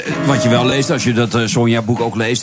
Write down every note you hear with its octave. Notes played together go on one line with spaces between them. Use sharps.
C#3 E3 G#3 C#4 E5
D#5
D5